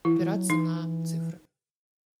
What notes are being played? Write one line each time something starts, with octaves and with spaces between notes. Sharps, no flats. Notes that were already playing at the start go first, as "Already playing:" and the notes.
E3 E4
E3
F#3
E3 D#4